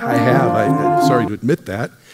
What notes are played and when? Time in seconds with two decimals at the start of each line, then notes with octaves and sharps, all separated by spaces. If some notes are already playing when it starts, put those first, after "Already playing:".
Already playing: A#3
0.11 D4
0.29 F3
0.47 F4
0.66 D3
0.83 F4
1.01 D3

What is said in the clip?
I have. I, am sorry to admit that.